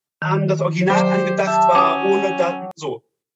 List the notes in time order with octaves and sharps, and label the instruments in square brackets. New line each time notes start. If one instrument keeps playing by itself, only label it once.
[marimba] D#3
[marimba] F#3 D5 [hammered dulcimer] G4 [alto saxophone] C5
[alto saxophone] E5 [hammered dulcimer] A5
[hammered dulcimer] F#3 [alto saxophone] C#4 [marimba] D6 D#6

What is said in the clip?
an das Original angedacht war, ohne da, so.